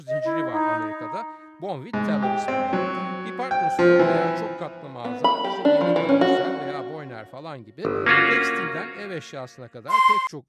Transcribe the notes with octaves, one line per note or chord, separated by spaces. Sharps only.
D#5
E4
D#4
G#2
G4
C4
F#3
G5
F3
E3
B3
B5
G4
D4
F3
E3
C#4
F#4
G1
A#3 C#4 F4 F#4
C6